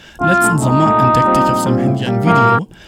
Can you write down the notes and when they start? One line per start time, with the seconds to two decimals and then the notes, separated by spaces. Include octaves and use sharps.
0.20 C2 F4
0.41 A#2 A3
0.61 C2 D#4
0.83 A#2 A3
1.03 A#1
1.23 A#2 G3 C4 F4
1.45 A#1
1.65 A#2 G3 C4 F4
1.86 A2
2.07 G3 A#3
2.27 A2 A#3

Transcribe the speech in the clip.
Letzten Sommer entdeckte ich auf seinem Handy ein Video,